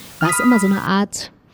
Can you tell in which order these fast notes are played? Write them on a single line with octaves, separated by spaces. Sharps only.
F6 D#6 B6 B5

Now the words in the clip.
war es immer so eine Art,